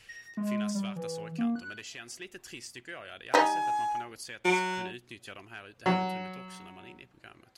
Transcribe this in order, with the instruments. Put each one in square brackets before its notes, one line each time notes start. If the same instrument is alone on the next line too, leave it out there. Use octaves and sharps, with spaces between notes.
[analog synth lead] A#6
G#3
G3
E3
A#3
F#6
[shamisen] G3 D#4 [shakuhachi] G#5
[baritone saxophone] F#3
[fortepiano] F#3